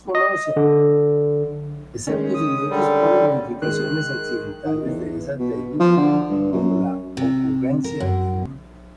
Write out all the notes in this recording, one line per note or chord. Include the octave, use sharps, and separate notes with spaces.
D#5
D3
D#3 G#3 C#4
D#6
D3 G3
D#3 G#3 F#6
D#3
E2
B2
F3
D3
G2
F#2
C3
A#4
F#2